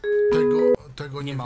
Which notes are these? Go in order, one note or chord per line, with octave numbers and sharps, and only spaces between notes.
G#4
B3
B4